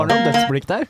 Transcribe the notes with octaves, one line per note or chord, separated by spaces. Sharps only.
A#3
A#3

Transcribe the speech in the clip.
var noen dødsblikk der.